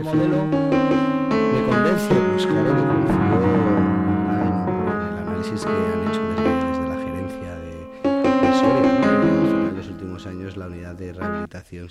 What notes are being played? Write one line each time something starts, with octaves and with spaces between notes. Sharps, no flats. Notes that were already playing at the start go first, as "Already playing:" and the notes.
D#3
D#3
C#4
C4
C4
A3
G#3
F#3
D#3
C#3
A2
F#2
G#2
F#2
G#2
F#2
G#2
F#2
G#2
G#2
F#2
G#2
F#3
A3
G#3
A3
G#3
A3
A3
A3
C4
C#4
C4
C4
C#4
C4
G#3
E3
E3
G#3